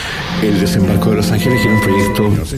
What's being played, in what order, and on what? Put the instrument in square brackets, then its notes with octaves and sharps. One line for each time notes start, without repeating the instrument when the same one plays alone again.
[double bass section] D2 F3
[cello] G#2 B4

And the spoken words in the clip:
El desembarco de Los Ángeles, que era un proyecto,